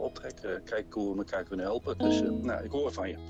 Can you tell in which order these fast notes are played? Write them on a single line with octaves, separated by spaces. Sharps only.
B3 D#4 A3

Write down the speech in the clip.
optrekken. Eh, kijken hoe we elkaar kunnen helpen. Dus nou, ik hoor van je.